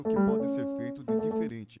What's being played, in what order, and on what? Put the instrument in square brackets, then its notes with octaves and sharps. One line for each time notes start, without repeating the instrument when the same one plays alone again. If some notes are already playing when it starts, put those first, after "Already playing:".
[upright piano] A3
G3
A3
C#4
A3
A3
A3